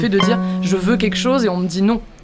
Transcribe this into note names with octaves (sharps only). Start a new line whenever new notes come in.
F#3 C6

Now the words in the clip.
fait de dire je veux quelque chose et on me dit non.